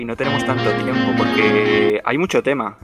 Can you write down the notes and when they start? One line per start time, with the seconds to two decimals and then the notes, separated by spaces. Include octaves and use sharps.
0.24 A#2 C4
0.41 A#2
0.59 G#3 A#3
0.76 C4
0.95 A#2 C4
1.12 A#2
1.18 D#4
1.25 C#4
1.30 G#3 D#4
1.41 C#4
1.47 C4
1.65 C4 F4